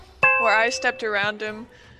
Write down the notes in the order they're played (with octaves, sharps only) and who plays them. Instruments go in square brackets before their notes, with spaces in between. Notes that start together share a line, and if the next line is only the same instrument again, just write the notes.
[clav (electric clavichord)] C5 G#5 [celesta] E7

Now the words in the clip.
Where I stepped around him,